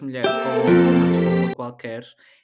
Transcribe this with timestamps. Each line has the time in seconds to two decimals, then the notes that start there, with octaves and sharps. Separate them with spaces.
0.24 A#3 C4 G4 A4 E5
0.67 F2 F4
1.05 G4 B6